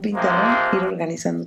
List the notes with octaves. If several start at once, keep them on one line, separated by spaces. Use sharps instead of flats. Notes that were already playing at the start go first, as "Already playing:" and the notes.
C3 F3 G#3 A#3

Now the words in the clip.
pintarrón ir organizando